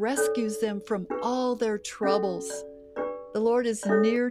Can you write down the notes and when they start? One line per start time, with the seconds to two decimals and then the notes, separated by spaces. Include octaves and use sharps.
0.17 D4 A4 C#5 D5
1.10 D4 G4 B4
2.03 C#4 F#4 A4 E5
2.50 D5
2.96 D4 G4 B4 D5
3.83 D5
3.89 D4 A4 C#5 E5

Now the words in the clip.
rescues them from all their troubles. The Lord is near